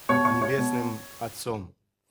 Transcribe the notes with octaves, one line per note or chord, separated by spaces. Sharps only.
B2 C#5 C#6
C#5 C#6
C#5 C#6
B2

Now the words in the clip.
Небесным Отцом.